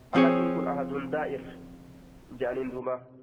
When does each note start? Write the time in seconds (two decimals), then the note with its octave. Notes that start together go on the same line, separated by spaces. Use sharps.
0.15 F3 C4 G#4 C#5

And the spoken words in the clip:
Ahadiin kun ahadun daa'ir jaaniin duuba